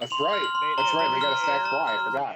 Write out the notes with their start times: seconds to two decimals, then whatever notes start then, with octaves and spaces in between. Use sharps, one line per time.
0.02 F#7
0.11 C6 F7
0.33 F6
0.44 F#7
0.55 C6
0.78 A#5 G7
0.99 A#5
1.21 F6
1.44 A#5
1.65 A#5
1.87 F6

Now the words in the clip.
that's right. They, that's right. They got a was sack error- fly. I was forgot.